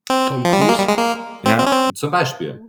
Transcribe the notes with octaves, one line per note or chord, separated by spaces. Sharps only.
C4
F3
G3
G#3
A#3
G3
G#3
A#3
C4
C4
C#4
C4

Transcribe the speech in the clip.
Tom Cruise? Ja. Zum Beispiel.